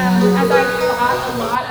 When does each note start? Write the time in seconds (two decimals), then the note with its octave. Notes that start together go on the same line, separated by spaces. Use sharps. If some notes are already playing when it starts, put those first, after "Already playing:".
Already playing: F#3
0.21 B3 G#4
0.41 A#4
0.51 B3 B4
0.81 D#4
1.11 B2
1.40 C#3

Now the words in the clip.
um, as I've thought a lot